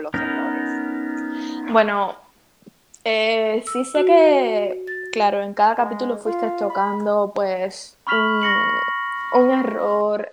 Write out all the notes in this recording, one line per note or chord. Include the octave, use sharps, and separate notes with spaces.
B3 C#4 D#4 A#4
E6
F#4
A6
G#3
F4
B5
B5 C#6 F6 B6 F7 F#7
C#6 A#6 C#7 F#7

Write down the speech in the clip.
los errores? Bueno, eh, sí sé que, claro, en cada capítulo fuiste tocando pues un, un error